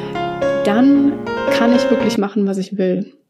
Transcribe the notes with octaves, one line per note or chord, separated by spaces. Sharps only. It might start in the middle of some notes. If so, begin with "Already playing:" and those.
Already playing: C#3 F3 G#3
F4 F5
C#4 C#5
A#2 G#3
A#4
C5
C#4 C#5
C#5
C4 C5
C3 G3 A#3 A#4